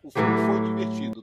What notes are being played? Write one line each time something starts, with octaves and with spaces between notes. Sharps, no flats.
A2 E3 F#3 G4